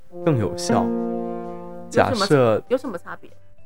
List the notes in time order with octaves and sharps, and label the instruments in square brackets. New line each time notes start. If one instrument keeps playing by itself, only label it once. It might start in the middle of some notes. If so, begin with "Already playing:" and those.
[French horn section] F3
[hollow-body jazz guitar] A#3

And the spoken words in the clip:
更有效。假有什么设有什么差别？